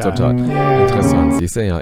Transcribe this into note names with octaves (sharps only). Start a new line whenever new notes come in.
B2
G4
D#2 C#3 C#4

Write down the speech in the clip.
horizontal. Ja, ja, ja. Interessant, siehst du, ja.